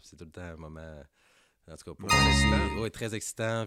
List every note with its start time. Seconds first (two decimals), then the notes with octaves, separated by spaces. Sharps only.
2.09 C#2 A#5 D#6 C7